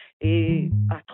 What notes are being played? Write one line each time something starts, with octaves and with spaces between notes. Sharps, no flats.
G#2
D#3 F#3
G#2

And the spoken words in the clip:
אה,